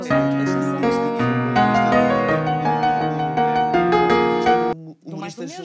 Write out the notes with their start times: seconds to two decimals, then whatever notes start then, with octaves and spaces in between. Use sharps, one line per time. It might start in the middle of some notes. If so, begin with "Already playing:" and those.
Already playing: B3
0.10 C#3 D#5
0.47 F#3
0.83 A#3
1.19 B2
1.56 G#3 F#5
1.74 F5
1.92 B3 D#5
2.10 C#5
2.28 D#3 D#5
2.46 F#5
2.65 A#3 G#5
2.83 F#5
3.00 D#3 F#5
3.19 F#5
3.37 A#3 F#5
3.56 F#5
3.74 F3 F5
3.92 G#4
4.10 A#3 G#4
4.46 A#3 F#5